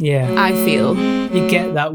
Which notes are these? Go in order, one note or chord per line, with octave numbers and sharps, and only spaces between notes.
F#3 A3
G#3 C4
F#3 A3